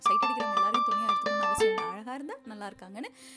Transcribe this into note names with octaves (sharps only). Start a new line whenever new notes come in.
D6
A5
D5
D6
D6
D5
D6
D5
A5
A4
D6